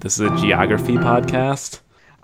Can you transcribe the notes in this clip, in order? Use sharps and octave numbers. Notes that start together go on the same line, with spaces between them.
E2 C3 F3 D6
E2 C3 F3
E2 C3 F3 F6